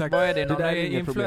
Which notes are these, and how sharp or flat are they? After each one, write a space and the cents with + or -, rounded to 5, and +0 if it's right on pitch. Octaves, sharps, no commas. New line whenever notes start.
C#5 -5